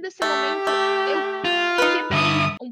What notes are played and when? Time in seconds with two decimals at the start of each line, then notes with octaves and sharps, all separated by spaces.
0.22 A3 G4
0.67 A3
1.45 F4
1.78 D#4 B4
2.11 G2 D3 E5 D#6